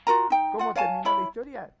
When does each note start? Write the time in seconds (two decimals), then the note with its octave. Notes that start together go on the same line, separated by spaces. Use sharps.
0.07 F4 F#4 A#4 A#5
0.30 D#4 G5
0.59 F4 F#5
0.75 C#5 F5 G#5 A5
1.05 E4 C#5 B5